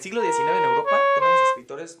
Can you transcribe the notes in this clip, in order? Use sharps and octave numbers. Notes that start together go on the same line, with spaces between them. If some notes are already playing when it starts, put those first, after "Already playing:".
A#4
C#5
C5